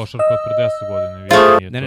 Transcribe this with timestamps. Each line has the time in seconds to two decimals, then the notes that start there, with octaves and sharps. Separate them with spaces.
0.19 D#5 E6
1.31 A3 F4 G#4 C5